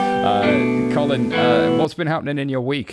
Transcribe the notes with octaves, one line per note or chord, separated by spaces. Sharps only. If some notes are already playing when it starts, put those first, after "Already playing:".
Already playing: G3 B3 G4
B2 A3 D4
A2 E3 B3 E4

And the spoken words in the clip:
Uh, Colin, uh, what's been happening in your week?